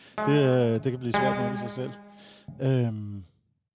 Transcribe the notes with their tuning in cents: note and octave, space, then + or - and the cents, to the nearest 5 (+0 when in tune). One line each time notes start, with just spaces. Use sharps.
G#3 +35
G#3 -35